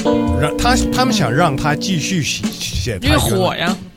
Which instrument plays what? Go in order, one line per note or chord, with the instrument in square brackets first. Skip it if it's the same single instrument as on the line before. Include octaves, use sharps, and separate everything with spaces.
[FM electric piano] A#3 D4 B4